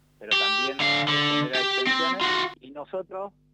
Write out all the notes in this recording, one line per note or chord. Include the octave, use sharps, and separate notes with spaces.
G4
D3 F5
D3
G4 G5
C4
F4 F#4